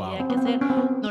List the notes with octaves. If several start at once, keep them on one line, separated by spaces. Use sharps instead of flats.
C4
B3
C4
B3
C#4
C4
B3